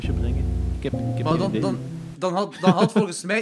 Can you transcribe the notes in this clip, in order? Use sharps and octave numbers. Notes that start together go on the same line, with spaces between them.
B1 F2
A#2 C4
C3 E3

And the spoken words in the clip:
brengen. Ik heb, ik heb Maar geen dan, idee. dan, dan, had, dan had volgens mij...